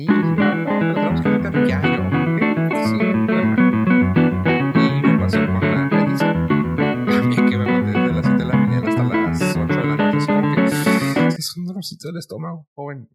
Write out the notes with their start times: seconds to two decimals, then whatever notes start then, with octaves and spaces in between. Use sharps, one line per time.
0.09 G#3 D4 F#4
0.23 E3
0.38 G#3 D4 F#4
0.52 E3
0.67 G#3 D4
0.81 E3
0.96 G#3 D4
1.10 E2
1.25 D3 G#3 B3
1.39 E2
1.54 D3 G#3 B3
1.69 F#2
1.83 C#3 E3 B3 F#4
1.98 F#2
2.12 C#3 E3 B3 F#4
2.26 E3
2.41 A3 D4 F#4
2.57 E3
2.71 A3 D4 F#4
2.85 A2
3.00 F#3 A3
3.14 A2
3.29 F#3 A3
3.43 A2
3.58 F#3 B3
3.73 A2
3.87 F#3 B3
4.01 F#2
4.16 E3 B3 D4 F#4
4.31 F#2
4.46 E3 B3 D4 F#4
4.60 C#3
4.75 E3 A3 C#4 F#4
4.89 C#3
5.04 E3 A3 C#4 F#4
5.18 F#2
5.33 D3 F#3 A3
5.48 F#2
5.62 D3 F#3 A3
5.76 C#3
5.91 E3 G#3 D4
6.06 C#3
6.20 E3 G#3 D4
6.35 E2
6.50 D3 A3 D4 F#4
6.64 E2
6.78 D3 A3 D4 F#4
6.93 B2
7.07 G#3 B3 F#4
7.22 B2
7.37 G#3 B3 F#4
7.52 G#2
7.66 F#3 B3 F#4
7.81 G#2
7.95 F#3 B3 F#4
8.10 E2
8.24 C#3 G#3 B3
8.39 E2
8.53 C#3 G#3 B3
8.67 B2
8.83 A3 E4
8.96 B2
9.12 A3 E4
9.26 E2
9.41 D3 F#3
9.55 E2
9.69 D3 F#3
9.84 D3
9.99 G#3 D4
10.13 D3
10.28 G#3 D4
10.43 D3
10.57 F#3 A3 C#4
10.72 D3
10.86 F#3 A3 C#4
11.01 C#3
11.16 E3 B3 D4 F#4